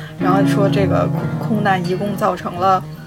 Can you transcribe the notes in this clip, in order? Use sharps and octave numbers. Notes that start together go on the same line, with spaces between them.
C#3 E3 G3 C#4 F4
D3 F3 A#3
E3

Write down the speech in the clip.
然后说这个空空难一共造成了，